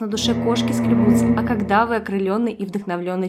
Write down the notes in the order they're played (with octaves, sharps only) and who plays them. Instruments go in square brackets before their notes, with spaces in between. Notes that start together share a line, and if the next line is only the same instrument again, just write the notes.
[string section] E2 A#2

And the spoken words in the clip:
на душе кошки скребутся, а когда вы окрыленный и вдохновленный